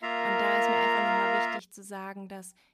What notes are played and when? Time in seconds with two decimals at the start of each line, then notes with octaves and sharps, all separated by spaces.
0.02 A#3 F4 A#4 E5 F5 A#5